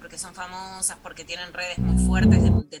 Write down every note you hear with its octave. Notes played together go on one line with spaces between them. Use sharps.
B1
C2 F#2 A3